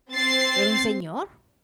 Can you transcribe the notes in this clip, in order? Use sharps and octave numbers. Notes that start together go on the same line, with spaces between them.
C4 A6 C7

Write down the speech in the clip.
Era un señor